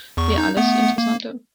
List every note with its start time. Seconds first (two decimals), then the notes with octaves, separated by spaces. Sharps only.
0.17 E2 C#6
0.38 D#4 G6
0.57 A3 B3 F#5
0.98 A#3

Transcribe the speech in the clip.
Wie alles Interessante.